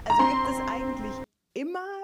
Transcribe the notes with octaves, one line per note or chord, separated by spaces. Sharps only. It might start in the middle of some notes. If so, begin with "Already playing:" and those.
A#5
C4 C6
C6